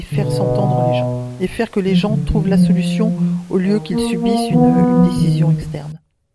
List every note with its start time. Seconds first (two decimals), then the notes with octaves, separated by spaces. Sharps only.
0.12 B2 D3
1.88 F3
2.09 D3
2.31 D#3
2.45 F#3
2.53 F3
3.63 D#3
3.92 A#3
4.21 A#3
4.50 D#3 B3
4.72 F3
4.95 F3
5.16 D#3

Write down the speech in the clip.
faire s'entendre les gens. Et faire que les gens trouvent la solution au lieu qu'ils subissent une, une décision externe.